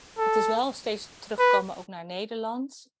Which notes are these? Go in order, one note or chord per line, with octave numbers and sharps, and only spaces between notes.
A4
B4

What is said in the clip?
het is wel steeds terugkomen ook naar Nederland.